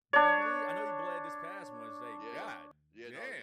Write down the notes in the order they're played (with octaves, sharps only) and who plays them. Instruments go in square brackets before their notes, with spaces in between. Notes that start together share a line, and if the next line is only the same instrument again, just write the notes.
[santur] D4 C#5